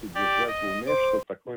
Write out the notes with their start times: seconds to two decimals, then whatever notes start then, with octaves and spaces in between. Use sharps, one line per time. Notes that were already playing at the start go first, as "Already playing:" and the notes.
0.15 G4 D5
0.47 D#5
0.86 C5 D6